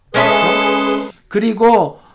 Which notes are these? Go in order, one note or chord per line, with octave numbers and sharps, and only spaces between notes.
G#3 C#4 G#4 A4 B4 E5 C6